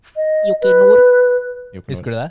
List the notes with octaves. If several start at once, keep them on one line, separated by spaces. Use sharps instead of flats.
D#5
B4